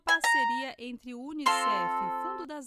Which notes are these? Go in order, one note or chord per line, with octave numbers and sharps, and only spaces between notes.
G#5
A#5
C4 F4 A4 C6